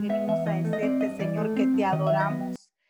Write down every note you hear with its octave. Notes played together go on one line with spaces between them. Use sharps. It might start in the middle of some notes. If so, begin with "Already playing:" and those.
Already playing: G#3
B3 E5
E2 E5
E3 D#5
A3
D#5
C4 D5
G2 D#5
E3 D5
A3
C4
G2
D#3 D#5
F#3 E5
D#5
B3